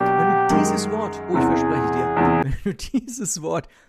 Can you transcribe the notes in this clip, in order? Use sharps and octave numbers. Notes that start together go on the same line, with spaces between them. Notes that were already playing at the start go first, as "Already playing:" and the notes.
Already playing: B2 F#3 A#3 D4 G4
F#2 D#3 G#3
E2 C3 E3 G#4
E2 C3 E3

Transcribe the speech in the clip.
Wenn du dieses Wort, oh, ich verspreche dir, wenn du dieses Wort